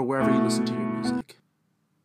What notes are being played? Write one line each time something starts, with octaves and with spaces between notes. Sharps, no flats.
B2 A3 E4
B3